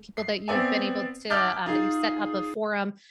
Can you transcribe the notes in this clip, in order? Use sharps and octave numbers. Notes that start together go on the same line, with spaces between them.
C7
B3 C4 C5 D5 E5 G#5
E5 A5 D6 F6 G6 A6
D#4 F4 G#4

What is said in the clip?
people that you've been able to, um, that you've set up a forum